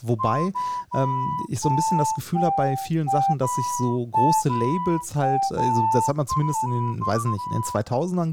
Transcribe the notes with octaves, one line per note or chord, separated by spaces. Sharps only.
C6
B5
B5
A5
G5
G5
B5
A5
B5
G5
A5
C6
B5
A5
B5
C6
D6
C6
B5